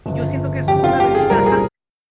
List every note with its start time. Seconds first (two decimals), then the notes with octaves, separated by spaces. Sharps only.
0.06 G1 F2 C#3
0.68 G1 F2 C#3 G4
0.84 F4
1.00 G4
1.15 G#4
1.30 C2 A#2 G3 C4 A#4
1.46 G#4